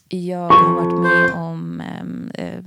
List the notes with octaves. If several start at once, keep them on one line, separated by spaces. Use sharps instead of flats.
F2 C#6
C5